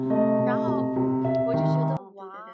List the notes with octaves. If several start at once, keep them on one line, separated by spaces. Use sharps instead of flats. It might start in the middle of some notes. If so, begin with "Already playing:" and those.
Already playing: C3
A3 D#5
C3
C3
C3
C3 E5
D#3